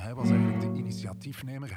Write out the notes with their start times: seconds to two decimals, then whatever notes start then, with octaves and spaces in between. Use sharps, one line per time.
0.19 A2 F#3 A#3